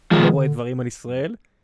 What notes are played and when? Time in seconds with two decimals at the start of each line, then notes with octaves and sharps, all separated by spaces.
0.11 D#3 F3 G#3
0.33 D3